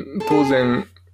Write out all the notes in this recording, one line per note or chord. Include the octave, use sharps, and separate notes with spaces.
A4
G#4